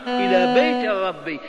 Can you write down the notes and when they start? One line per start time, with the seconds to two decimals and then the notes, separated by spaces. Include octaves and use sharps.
0.06 B3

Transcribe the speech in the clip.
إلى بيت الرب.